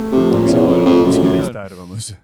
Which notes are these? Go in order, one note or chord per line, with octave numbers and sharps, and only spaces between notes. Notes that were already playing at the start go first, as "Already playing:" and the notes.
Already playing: A3
C3
F3
A#2
C#4
E2
F2 F3
F2
A3
F#2
F3
F#2